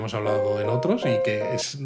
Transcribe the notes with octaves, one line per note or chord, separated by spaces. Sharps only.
G4 C5
A#4 D#5
C5 F5
A#4 D#5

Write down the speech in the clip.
hemos hablado en otros y que es